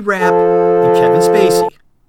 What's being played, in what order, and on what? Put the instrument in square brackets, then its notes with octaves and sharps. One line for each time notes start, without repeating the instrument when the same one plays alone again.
[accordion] F3 A4